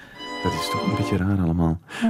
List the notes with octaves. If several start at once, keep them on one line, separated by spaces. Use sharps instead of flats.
B3 D4 F4 G#4 B5
C6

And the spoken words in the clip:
Dat is toch een beetje raar allemaal.